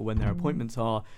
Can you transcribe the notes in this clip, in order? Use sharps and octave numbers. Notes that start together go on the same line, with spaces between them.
G#2
A2
F3